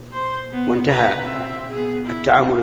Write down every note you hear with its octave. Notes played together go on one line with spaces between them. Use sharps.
C5 C6
B3
B4 A#5
C4 E5
B3 G#4
E4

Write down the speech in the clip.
وانتهى التعامل